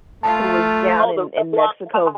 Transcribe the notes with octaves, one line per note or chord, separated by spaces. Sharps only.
A3 F4 A5